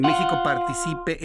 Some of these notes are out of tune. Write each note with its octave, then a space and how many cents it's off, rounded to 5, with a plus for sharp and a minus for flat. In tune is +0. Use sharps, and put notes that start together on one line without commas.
F4 +0 F#5 +0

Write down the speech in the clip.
México participe